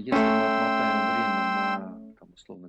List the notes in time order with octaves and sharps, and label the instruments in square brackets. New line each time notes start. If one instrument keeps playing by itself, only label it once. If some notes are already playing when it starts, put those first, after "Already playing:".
[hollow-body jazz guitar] A3 C#4 [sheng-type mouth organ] G5 C6 E6